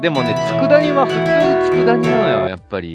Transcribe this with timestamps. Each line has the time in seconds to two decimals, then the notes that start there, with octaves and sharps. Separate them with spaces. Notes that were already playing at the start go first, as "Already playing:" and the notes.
Already playing: A3
0.15 E3 B3 E4 B5
0.26 A5
0.36 B5
0.46 E3 A3 C#4 A5
0.78 B2 A3 E4
1.09 E3 A3 E4 F#5
1.26 E4
1.40 B2 A3 E4 F#4
1.72 E3 C#4 E4
2.03 C#3 F#3 A3 E4 A4